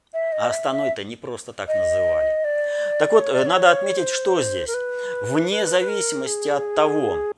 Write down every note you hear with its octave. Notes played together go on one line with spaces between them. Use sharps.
E5
D#5
E5
E5
D#5
D5
C#5
D5
C#5
C5
A#4
B4
B4
B4
A#4
G#4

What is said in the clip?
А Астаной-то не просто так называли. Так вот, э, надо отметить, что здесь. Вне зависимости от того,